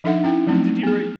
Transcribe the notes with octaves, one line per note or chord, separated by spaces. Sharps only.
F3 D4 D#4 A4 E5 F#5
C#4 E4 G5
F3 F#3 A3 C4 D#4
B3 G#4